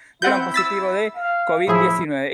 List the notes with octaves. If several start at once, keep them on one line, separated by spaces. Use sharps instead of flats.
C4 E4 F#5 G6
E6 A6 B6
F5
A2 F3 E4 G#4